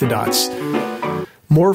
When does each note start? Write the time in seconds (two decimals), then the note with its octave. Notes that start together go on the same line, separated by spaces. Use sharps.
0.02 G2 B2 G3 A#3
0.26 B3 C4 D#4 F#4 C#5
0.61 D3
0.73 A3 B3 F4 A#4 B4 D5
1.02 F#2 D#3 F#3 A3 D5 B5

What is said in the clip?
the dots. More